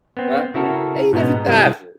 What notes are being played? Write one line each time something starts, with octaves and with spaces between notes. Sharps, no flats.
B3 C4
C#3 E4 F#4 A4 A#4
G#2 B2 B3 D#5 A#5
C3 G3 G#3 E4 G#4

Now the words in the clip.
É? é inevitável.